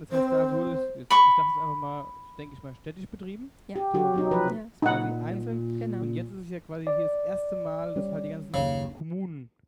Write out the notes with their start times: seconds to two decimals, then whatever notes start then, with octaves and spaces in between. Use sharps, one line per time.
0.12 C4 C5
1.10 B5 C#6
3.76 G4
3.94 F#3 F#4 G4
4.14 F#3 C#4 D#4
4.31 F3 B4
4.82 A#2 D#4 F#5
6.87 D5
7.96 G3 C#4
8.54 F#1 D#2 C#3